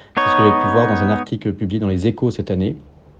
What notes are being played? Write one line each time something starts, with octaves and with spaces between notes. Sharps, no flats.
B3 D#4 C#5